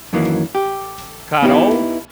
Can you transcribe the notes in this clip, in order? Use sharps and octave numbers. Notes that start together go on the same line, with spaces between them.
F#2 D#3 E3 F#3 A#3
G4
B3 D#4 E4 F#4 G4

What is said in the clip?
Carol,